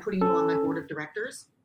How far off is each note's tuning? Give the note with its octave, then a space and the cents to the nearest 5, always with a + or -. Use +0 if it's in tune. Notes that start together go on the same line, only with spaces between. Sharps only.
C#4 +0 A4 +0